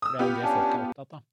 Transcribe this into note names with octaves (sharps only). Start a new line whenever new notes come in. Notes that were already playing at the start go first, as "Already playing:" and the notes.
D#6 E6
B3 F4 G4
C#4 D4